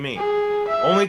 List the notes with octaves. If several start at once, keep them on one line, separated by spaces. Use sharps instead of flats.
G#4
E5